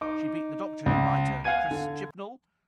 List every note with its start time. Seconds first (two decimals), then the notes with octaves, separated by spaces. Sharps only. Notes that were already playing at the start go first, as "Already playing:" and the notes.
0.01 D#4 D6
0.86 C#2
1.44 F5 F#5 G#5 G#6 D#7
1.71 D3